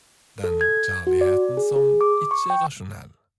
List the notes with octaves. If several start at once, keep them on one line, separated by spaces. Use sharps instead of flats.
A4
G#6
F#4
D5
G#4
G#4
D6
C#6
G5